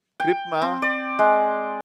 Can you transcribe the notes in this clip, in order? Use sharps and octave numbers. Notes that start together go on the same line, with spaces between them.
G5
C4
D5
G#3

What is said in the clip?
Krippen auch,